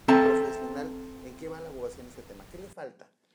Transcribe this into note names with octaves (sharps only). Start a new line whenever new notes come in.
C4 A4 E5 A#5